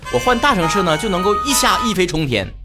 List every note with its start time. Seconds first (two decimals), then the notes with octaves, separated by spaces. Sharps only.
0.06 C5 D5
0.61 G#4 A#4 D#5
0.88 F#5
1.16 D#5
1.50 A4 B4 D#5